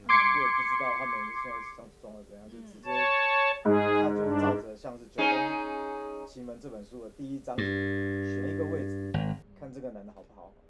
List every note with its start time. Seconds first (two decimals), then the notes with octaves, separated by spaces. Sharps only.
0.09 C6 D6 G#6 C7 C#7
2.86 C#5 A5
3.65 G#2 G#4
4.22 G2 D4
5.18 C#4 D#4 G#4
7.58 G2
9.14 G#1